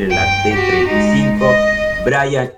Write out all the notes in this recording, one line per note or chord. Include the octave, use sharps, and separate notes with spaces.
G2 G5
F#4 G4
G#3 D#4
D#5